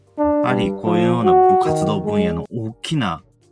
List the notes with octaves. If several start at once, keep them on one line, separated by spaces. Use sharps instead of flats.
D4
G2
F3
F#4
D#3
G#3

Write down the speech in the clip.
やはりこういうような活動分野の大きな